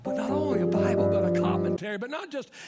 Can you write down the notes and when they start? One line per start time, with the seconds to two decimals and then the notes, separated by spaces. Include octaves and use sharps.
0.06 C4 D5
0.28 G2 G4
0.51 F3 G#4
0.74 G2 D#5
0.97 G2
1.20 F3
1.42 G2